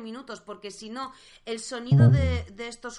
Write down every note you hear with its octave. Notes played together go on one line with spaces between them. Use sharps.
C#3
A#2
C3
E2